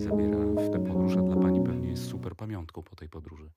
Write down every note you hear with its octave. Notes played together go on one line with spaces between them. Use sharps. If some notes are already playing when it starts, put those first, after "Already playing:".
Already playing: G#2
G#3 D#4
G#2
G#3 D#4
F#2
F#3 C#4
F#2
F#3 C#4
B2